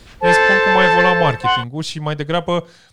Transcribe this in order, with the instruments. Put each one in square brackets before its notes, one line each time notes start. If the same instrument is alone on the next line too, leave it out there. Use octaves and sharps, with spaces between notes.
[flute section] A4 C5 [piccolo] A5
[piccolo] F#5 [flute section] C6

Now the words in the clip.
ne spun cum a evoluat marketingul și mai degrabă